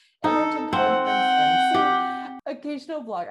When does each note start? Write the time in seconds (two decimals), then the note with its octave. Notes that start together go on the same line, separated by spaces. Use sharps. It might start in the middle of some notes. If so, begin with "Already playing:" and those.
0.24 D#4 A4
0.73 C4 F#5
1.06 F#5 G5
1.74 G4